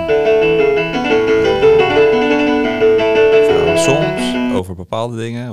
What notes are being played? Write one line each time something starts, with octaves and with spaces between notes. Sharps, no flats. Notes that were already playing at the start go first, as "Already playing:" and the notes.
Already playing: E4
D3
A3
E3
C#3
E3
B3 C#4
D4
A2 C#4
A2 C#4
G3 B4
C#3 A4
C#3 F#4
D4
D3 E4
B3
D4
D3 C#4
D4
B3
A2
A2
A3 E4
A3 D4
D3 E4
C#3 F#4
E3
E4
E3
F#3
B2
B2